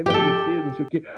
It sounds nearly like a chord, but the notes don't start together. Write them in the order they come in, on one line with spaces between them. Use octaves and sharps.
G4 G5 A4